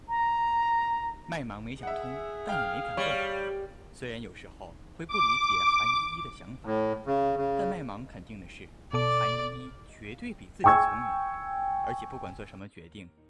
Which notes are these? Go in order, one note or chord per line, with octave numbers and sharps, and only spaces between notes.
A#5
G#4 E5 F#5
F5 G5 F6
G3 C#5
D6
A2
C#3
C#3
B2 A4 D5 D6
G5 G#5 C#6 E6 G#6